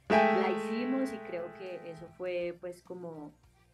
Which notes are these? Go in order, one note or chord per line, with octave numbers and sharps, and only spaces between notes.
G#3 A3 E5 G5 G#5